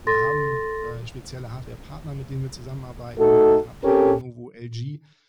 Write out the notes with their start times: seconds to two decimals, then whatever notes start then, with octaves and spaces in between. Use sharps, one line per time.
0.07 A4 C6 A6 A#6
3.18 A3 D#4 F#4 A4
3.83 C4 C#4 G4 A4 A#4